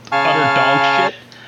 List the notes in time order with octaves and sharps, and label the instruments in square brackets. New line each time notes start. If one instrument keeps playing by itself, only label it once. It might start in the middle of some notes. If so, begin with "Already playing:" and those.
[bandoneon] C#3 F5 G#5 A5 C#6 F6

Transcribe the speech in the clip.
utter dog shit.